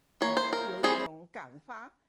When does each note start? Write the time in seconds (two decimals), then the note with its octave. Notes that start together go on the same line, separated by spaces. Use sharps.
0.21 E3 A#3 C#5
0.37 C5
0.53 A#4
0.83 E3 G3 C4 G#4